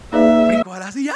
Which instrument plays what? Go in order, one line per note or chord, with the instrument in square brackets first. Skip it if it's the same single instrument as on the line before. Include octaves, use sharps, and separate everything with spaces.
[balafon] A#3 D#4 G#4 B4 D5 [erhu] E5